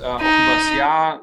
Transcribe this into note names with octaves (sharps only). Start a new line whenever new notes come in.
D#4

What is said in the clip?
äh, auch übers Jahr